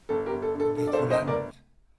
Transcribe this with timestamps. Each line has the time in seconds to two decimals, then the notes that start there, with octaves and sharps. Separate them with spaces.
0.09 G1 A4
0.26 G4 A#4
0.31 G1
0.42 A4
0.55 D3 A4
0.76 G2 A4
0.87 D5
0.93 A4 C5
0.99 G1
1.10 C5 D#5
1.21 G1
1.27 A#4 D5